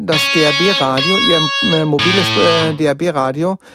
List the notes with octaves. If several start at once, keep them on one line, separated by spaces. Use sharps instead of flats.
C#4
C#5
A2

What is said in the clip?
das DAB-Radio, Ihr äh, mobiles äh, DAB-Radio,